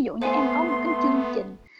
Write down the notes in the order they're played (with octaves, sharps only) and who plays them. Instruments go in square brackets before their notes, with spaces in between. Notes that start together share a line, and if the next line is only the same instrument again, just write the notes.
[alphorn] A3 [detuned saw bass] B3 [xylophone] C5 F#5 G#5 [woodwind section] C6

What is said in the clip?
dụ như em có một cái chương trình